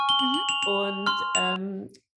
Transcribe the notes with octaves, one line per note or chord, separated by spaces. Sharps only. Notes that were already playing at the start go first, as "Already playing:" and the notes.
Already playing: G#5 C#6 F6
G7
F#7
F#7
F7
F7
C6 F6
F7